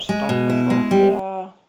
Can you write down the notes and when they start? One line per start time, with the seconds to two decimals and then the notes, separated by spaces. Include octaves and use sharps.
0.09 G#3
0.29 B2
0.50 E4
0.70 G#3
0.91 G3